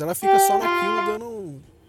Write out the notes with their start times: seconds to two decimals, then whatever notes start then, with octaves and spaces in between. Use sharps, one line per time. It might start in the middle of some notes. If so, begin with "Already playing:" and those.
0.24 G4
0.62 F4